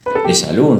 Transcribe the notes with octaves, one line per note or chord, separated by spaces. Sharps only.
B4
A4
G4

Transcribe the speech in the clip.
de salud.